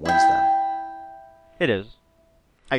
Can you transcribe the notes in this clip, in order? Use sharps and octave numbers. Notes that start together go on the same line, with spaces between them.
E4 G5